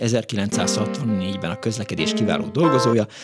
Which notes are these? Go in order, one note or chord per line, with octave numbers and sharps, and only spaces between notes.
G3 A#3 C4
C4
G#3 A3
E4 A#4 C5 A5 C6 E6